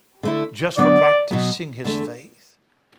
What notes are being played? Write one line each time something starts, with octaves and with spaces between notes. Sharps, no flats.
D3 A3 E4
D2 D3 F#3 B3 D5
B2 F#3 B3
E2 D3 A3